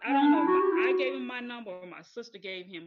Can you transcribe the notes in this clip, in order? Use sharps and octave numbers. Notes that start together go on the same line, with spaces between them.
C#4
D4
E4
F#4
G4
E4
F#4